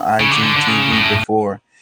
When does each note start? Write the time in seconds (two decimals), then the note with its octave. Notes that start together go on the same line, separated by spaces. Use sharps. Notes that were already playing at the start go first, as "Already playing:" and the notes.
0.20 C#3
0.31 D3
0.44 D3
0.56 D3
0.68 C#3
0.93 A2